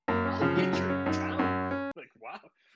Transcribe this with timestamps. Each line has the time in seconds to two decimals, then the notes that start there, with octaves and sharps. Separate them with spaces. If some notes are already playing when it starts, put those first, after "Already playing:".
0.08 F#2 A#3
0.25 C#4
0.41 C#3 F3
0.57 F#3
0.73 F#2 F#3
0.90 C#4
1.06 F#2 D#4
1.39 F#2 C#4
1.71 C#4